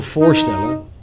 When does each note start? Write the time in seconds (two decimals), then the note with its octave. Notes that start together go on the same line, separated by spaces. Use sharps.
0.20 D#4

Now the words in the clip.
voorstellen